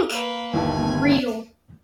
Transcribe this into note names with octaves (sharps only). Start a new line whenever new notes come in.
A#3 B4
G1 D#2 G#5 A5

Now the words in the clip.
think real,